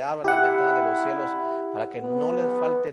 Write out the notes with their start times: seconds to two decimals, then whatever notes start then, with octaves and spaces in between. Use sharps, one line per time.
0.24 E4 G4 F#5
2.01 B3